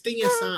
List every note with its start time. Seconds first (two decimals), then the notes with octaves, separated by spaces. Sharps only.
0.22 B4
0.34 A#4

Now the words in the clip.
têm essa